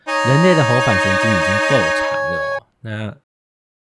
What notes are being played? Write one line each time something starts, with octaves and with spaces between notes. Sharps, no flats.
D#4 C#5 G#5